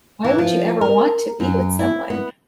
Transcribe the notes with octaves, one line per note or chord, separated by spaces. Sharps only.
E3
F3
A#4
F#2
E4
B3